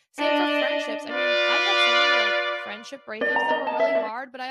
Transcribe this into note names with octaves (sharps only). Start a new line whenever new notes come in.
D4 D#5
F4 B4 D5
D5
A#5
D#5
A5
E5
D5